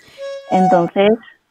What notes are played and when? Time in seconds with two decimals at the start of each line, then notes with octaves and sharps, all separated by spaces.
0.18 C#5
0.49 F#5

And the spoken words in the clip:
Entonces,